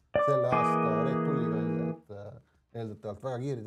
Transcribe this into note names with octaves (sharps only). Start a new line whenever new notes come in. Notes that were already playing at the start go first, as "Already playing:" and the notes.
D5 D6
E3 A#3 G#4 D#5 D6